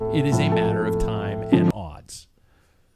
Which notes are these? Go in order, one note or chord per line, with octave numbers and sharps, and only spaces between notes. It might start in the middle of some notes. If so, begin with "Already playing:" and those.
Already playing: A2 A4
A2 F3 A4
A4
A4
D3 F3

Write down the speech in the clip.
It is a matter of time and odds.